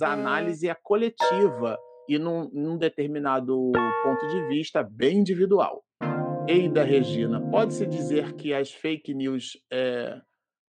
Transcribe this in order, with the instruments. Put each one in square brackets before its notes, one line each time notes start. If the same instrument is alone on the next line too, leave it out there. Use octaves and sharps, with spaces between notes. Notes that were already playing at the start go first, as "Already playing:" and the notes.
[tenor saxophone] G#3
[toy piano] B4 D5 D#5 A#5
[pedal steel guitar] A#4 A5 C#6
[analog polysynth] D3 D#3 A#3 C4 F4 C5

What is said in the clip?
A análise é coletiva e num, num determinado ponto de vista bem individual. Eida Regina, pode-se dizer que as fake news é,